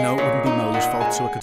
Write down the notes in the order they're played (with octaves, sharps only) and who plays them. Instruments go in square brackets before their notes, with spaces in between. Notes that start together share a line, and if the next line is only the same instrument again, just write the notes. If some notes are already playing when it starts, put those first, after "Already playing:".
Already playing: [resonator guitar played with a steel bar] G#3 [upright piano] D#5 F5
[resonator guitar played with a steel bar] A#2 [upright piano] C#5
[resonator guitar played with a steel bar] D#4
[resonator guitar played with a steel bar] A#2 [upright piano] F#5
[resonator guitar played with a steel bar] G#3 [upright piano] G#5